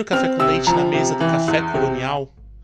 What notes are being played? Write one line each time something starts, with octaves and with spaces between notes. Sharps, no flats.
C4 F6
C3 E6
F3 A#5
C3
E3
E2
C3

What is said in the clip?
o café com leite na mesa do café colonial